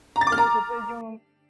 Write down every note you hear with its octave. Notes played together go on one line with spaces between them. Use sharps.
A#5
A6
D6
F6
A#5